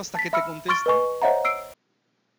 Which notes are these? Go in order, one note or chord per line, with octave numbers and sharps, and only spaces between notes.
A5 A6 B6
E5 B5 E6 F6 C#7
C6 C#6 F6 A6 D7 G7
B4 D#5 G#5 C#6
C5 C#5 D#5 E5 F#5 A#5
E6 C7 D7